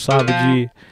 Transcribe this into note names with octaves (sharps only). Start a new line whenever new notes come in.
C#3
A#2
F3